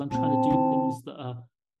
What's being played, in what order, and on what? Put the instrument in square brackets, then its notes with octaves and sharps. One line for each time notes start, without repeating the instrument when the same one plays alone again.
[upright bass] A#2 B3 [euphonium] C4 [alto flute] A5
[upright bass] D#3 E4